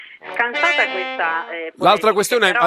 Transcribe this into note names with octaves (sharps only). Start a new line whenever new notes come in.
D#2 D3 F#3
G2 F#3 D4
A2 G3 C4
D2 D3 F#3 A#3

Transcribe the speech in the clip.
Scansata questa eh, L'altra questione però...